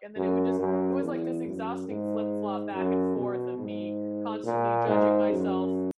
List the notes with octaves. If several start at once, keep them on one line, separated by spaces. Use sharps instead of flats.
F#2
F#2
E2
F#2
G#2
F#2
B2
G#2
A#2
G#2
F#2